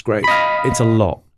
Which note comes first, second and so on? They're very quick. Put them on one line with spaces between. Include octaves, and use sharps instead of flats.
B5 D#5 F5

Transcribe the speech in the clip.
grave. It's a lot.